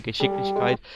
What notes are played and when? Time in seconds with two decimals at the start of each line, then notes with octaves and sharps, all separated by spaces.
0.20 G3
0.56 G#3